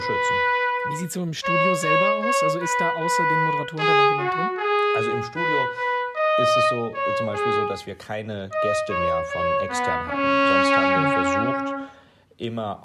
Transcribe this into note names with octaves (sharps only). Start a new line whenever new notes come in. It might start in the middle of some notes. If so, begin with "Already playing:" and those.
Already playing: B4
C#5
C#5
C#5
B4
B4
G#4
F#4
G#4
B4
B4
D#5
C#5
G#4
D#5
C#5
C#5
B3
C#4